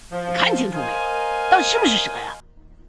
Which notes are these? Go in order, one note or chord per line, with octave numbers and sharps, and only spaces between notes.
F3
A#4 C5 D#5 F5 G#5